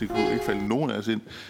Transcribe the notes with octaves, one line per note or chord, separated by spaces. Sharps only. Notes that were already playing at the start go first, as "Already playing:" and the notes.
F4
F#4 G#4